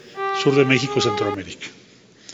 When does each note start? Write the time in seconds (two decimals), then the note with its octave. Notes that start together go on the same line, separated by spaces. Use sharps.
0.16 G4
0.51 G4
0.85 G#4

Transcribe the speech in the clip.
Sur de México Centroamérica.